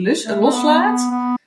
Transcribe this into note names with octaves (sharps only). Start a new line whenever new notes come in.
A3
C4
B3
B3
B3